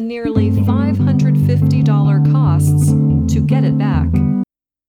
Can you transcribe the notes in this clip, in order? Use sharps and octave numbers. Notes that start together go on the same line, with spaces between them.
D4
G2 A3 C4
G2
A3 C4
G2
D3 G3 B3
D3
G2
D3 A3 C4
D3
D3
D3
F#2
D3
B3
D3 A3 C4
E2
D3
D3 A3 C4
D3
E2
D3 G3 B3